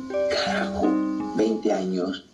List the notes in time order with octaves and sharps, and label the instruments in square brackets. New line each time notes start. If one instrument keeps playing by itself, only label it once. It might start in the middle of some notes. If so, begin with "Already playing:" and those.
Already playing: [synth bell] C4
G4 D5
G3
C4 D#4
G#3